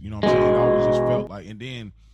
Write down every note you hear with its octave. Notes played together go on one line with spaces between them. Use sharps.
B2 G#3